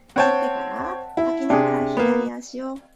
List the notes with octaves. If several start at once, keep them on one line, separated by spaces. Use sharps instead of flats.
C4 C#5 F#5 G5 A5
E4
C3 D4 G#4
A#3 B3